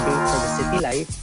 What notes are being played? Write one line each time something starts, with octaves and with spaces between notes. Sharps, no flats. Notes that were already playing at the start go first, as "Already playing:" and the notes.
Already playing: D#2 D#3 A#3 F4 A#4
D#3 A#3 D#4